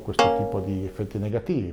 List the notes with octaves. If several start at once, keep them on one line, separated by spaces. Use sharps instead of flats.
A#3 C#4